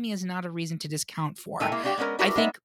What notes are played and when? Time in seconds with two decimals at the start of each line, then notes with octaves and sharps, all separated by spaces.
1.60 A2 D#3 A4 G5 G#5 A#5
1.72 G#3 A#3 E4
1.84 G#3 D4 F#4 G4 F5 G5
1.98 G#3 B3 C#4 G4 A#4
2.19 D4 E4 F#4 G4 A#4 B4
2.36 G#3 B3 D#4 E5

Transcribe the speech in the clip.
me is not a reason to discount 4. I think